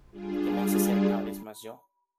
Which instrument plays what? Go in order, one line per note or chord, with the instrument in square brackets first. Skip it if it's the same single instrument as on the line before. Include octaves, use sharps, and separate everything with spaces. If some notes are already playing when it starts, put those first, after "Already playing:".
[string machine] G3 D4 F4 G#4